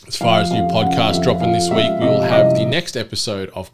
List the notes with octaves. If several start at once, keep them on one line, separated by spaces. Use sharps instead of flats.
F3 F5
F2 F5
C#3 F#5
F2 E5
F3 F5
G#3 E5
C3 D#5
C2 D#5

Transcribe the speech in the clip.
As far as new podcasts dropping this week, we will have the next episode of